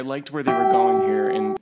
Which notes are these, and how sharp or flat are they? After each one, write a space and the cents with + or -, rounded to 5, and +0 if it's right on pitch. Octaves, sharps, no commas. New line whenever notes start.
G4 -45 E5 +0 G5 +0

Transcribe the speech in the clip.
liked where they were going here, and